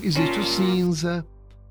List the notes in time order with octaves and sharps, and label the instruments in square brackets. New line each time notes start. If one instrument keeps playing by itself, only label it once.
[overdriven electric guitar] A#2 [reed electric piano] C#4 A5 [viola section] F4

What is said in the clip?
Existe o cinza,